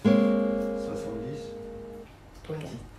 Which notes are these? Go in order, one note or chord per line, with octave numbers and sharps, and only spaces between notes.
G#3 A#3 C4 C#5